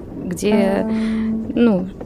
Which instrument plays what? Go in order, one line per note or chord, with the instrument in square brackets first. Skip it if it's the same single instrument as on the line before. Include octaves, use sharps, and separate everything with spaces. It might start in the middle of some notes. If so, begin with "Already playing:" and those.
[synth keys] A3